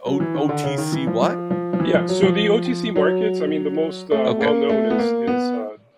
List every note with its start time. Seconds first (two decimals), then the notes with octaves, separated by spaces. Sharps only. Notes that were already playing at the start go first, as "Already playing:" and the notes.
0.06 F#3
0.20 E3
0.35 D#3
0.49 D3
0.64 C#3
0.78 D#3
0.92 E3
1.07 F3
1.22 F3
1.51 F3
1.73 F3
1.80 E3
1.94 F3
2.09 F#3
2.22 F3
2.96 F#3
4.12 A3
4.41 A#3
4.69 A3
4.90 B3
4.99 A#3
5.27 B3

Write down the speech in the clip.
O- OTC what? Yeah, so the OTC markets, I mean, the most uh, okay. well known is is uh,